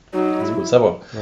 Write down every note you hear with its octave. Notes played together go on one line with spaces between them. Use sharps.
F#3 D#4
E4